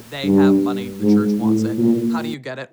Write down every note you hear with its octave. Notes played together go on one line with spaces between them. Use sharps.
G2
G#2
A2
A#2